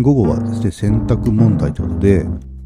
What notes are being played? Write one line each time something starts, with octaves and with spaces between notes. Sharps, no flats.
G#2 A#3
F1 A#1 G#2 D4
C#3 E3 A#3
E2 G2 B3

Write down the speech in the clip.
午後はですね、選択問題ということで、